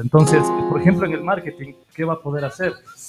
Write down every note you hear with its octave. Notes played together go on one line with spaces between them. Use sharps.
G#4
F3 G#3 C4 F#4